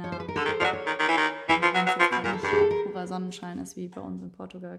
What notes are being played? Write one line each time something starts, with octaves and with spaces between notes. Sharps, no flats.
C#5
C5
B4
A#4
D3 A4
D#3
C5
F3 F#3 D5
C#5
D#3
D#3
E3
D#3
E3 B4
F3
F#3
F#3
F3
B2
A#2 A#4
A4
G2 G#4
G4
A#4
A4
A#4